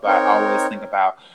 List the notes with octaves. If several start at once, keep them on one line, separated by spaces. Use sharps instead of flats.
C4 D#4 A#4 C#5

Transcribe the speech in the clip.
But I always think about